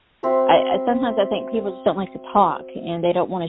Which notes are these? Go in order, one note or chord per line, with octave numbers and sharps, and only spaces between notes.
C4 F#4 E5 B5